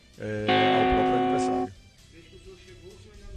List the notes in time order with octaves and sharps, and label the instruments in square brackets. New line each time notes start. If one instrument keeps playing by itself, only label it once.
[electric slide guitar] C4 F#4